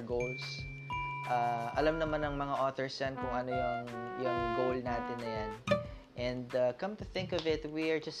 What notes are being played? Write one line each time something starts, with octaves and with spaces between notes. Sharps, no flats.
C#3 D7
B5 D7
D1 F6
B3
F5
F#4
F4
B3
A4
D5 D#6